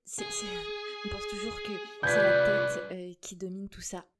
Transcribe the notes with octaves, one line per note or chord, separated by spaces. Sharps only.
G#4
C2 F4 B4 D5 G6 G#6 B6